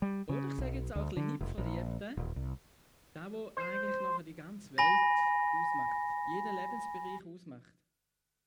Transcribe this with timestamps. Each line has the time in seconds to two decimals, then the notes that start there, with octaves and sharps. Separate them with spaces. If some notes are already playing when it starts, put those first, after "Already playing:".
0.02 G3
0.29 C#3
0.58 B1
0.96 D2
1.17 D3
1.41 F1
1.58 A#1
2.17 D#1
2.36 C2
3.57 C5
4.78 G#5 B5 A#6